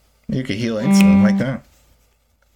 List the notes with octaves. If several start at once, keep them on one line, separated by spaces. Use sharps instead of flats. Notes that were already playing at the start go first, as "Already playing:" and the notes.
G3